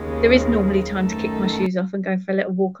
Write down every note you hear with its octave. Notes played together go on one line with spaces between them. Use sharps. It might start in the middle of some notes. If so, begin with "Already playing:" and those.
Already playing: D#2 C#3 G#3
F#2 D#3 A3 D#4 A4